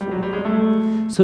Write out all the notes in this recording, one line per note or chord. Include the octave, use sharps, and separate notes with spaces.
G3
F#3
G3
G#3
A3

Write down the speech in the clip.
for. So